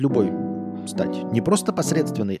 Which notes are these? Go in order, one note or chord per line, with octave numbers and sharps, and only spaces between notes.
G#2 E3 G3 B3
F#3 B3 D4
C3 F3 A3 D4 F4